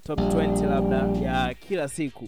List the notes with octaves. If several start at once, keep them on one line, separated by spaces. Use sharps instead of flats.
A#1 G3